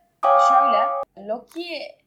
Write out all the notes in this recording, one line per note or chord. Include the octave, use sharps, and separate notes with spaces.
C#5 F5 G5 G#5 D6 D#6